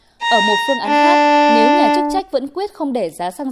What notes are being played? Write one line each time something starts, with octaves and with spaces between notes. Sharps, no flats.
A#5
D4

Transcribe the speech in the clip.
Ở một phương án khác, nếu nhà chức trách vẫn quyết không để giá xăng